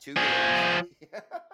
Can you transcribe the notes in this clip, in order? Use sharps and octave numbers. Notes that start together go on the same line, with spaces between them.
F3 G#4